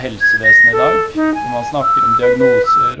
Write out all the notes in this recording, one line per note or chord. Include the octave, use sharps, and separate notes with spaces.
G#6
A#6
A4
D#4
G#5
E6
B4
B4
E6